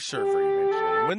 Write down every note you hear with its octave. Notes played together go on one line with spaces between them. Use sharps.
G4
A4